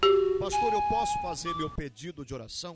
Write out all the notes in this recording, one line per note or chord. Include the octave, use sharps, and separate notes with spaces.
F#4 G4
G#5
D6